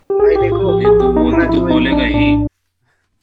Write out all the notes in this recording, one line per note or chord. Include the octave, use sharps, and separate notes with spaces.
G4
A#1 G#4
G4
A2
F4
F3
G4
A#1 G#4
G4
A#1
D#4
A2
E4
F3 E4
A#1 D#4
A#1 D4
A2 D4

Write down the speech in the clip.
भाई देखो ये तो वो तो मैं तू तो बोलेगा ही।